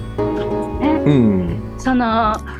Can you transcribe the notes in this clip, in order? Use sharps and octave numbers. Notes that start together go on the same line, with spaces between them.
B2 G#3 D#4 G#4
F#4
D#4 G#4
C#4 F#4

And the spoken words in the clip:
ねうん。その